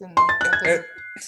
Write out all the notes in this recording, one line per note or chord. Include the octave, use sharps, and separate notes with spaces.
C6
A6
F#6
G#6
C7